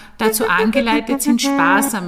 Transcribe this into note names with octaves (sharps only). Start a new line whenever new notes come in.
A4
A4
A4
C#5
D4
C#4
D4
C#4